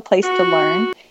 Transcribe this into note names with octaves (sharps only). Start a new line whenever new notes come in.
F#4